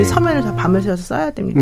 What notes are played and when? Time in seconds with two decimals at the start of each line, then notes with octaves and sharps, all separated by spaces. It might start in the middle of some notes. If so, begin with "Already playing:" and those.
Already playing: F4
0.11 A#2
0.31 C3
0.50 A#2